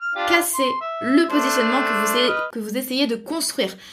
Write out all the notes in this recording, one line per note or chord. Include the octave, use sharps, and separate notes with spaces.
F6
D4 F4 G4
C6
E5
A3 D4 C5
B4 D#5 F6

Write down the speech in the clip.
casser le positionnement que vous, essayez de construire,